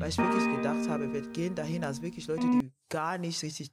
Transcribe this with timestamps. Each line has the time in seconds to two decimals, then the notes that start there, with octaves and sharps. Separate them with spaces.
0.18 A#3 G4 D#5
2.38 B3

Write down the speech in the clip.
weil ich wirklich gedacht habe, wir gehen dahin als wirklich Leute, die gar nicht richtig